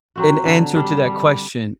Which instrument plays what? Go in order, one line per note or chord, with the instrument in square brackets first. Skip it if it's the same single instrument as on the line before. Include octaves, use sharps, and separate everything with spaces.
[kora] F#3 C4 F#4
D3
G3 D4 A4
G3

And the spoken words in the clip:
an answer to that question.